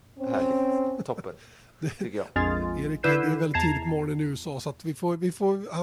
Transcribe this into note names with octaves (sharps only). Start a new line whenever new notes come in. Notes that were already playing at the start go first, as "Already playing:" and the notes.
C4 C#4
A#1 F2 G#3 F4 G#4 A6
D3 E4 B4 G6 C7 E7
E2 A5 A#5 G#6 A6 C7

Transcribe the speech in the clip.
härligt. Toppen, tycker jag. Erik, det är väldigt tidigt på morgonen i USA så att vi får, vi får,